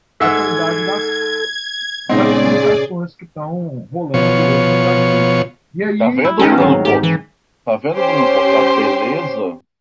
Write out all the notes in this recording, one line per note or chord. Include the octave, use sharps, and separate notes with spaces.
G#2 A4 E5 F#5 G#6
A#2 C#3 G#3 B3 C4 D#4 G#4 D5
B2 F3 C#5
E4
D#3 C4 C#4 A#4
G#2 F#3 F5
G#2 G4
E3
C#4 G4 C5 C6